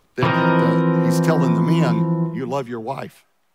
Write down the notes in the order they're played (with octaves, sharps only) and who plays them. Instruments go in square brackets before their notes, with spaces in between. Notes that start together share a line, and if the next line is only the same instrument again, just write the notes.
[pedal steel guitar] E3 F3 C4 A#4 D#5